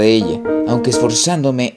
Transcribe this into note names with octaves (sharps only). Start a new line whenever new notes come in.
A#3
D#4 A#4
A#3
D#4 A#4